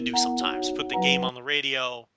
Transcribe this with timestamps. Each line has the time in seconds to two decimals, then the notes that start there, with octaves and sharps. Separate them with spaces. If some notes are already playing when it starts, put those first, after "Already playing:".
Already playing: B3 E4 A#4
0.13 F#5 A#5
0.40 D#4 F#4 C#5 F#5
0.93 F#3 C#4 E4 B4 F#5 A#5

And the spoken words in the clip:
do sometimes. Put the game on the radio.